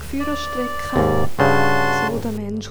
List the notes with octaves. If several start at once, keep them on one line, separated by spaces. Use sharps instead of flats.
D5
D#2 G#2
G2 C#3 F#4 A5 C6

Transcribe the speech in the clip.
vorne strecken, so den Mensch